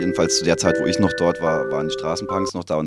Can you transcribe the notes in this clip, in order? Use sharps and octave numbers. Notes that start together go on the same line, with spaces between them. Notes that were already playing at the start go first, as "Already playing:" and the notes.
Already playing: E4 G4 C5 G6 B6
E4 B4 D5 F#6 A6
F#6 A6
G4 C5 D6 F#6
G4 C5 C6 E6